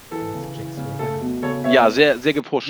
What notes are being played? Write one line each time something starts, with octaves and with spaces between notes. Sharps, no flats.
E3 A4
C#3
E3
C#3
A3 A4
B2
C#3 A4 C#5
B3 C#5 E5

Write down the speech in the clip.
Da hättest du Jack Swagger genommen. Ja, sehr, sehr gepusht.